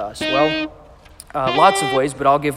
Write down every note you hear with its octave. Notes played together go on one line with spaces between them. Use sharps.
D#4
F4
G4